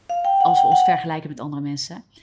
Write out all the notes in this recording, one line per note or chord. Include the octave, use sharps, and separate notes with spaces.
F5
G5
F#5
G5
F#5